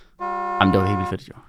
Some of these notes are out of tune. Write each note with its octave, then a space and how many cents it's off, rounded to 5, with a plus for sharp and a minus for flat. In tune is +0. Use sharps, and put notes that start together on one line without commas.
G3 +0 F4 +40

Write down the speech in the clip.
Jamen, det var helt vildt fedt, jo.